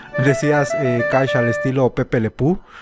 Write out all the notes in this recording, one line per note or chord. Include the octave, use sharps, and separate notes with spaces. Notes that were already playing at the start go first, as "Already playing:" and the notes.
D5
E5
D5
D5
E5
E5
D5
E5
D5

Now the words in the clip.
Decías eh, Cash al estilo Pepe Le Pew.